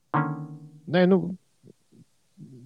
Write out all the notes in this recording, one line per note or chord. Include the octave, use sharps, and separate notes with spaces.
D3 D#3 A#3 C#4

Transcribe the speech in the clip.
Nē, nu,